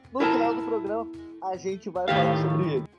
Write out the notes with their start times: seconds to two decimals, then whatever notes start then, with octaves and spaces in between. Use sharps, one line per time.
0.20 E4 A#4 G5 A5 A#5
2.08 A2 D#3 G4 F5